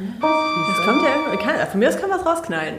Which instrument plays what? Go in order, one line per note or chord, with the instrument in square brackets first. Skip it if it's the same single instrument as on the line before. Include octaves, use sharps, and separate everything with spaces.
[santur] D#4 [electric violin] D6